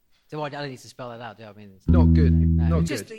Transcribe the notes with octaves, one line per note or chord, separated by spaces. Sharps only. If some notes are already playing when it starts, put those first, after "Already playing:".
E2